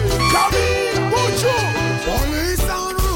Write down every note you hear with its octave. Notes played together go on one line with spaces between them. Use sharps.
C#6 D6
G4
G#5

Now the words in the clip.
come in, Buju. Police and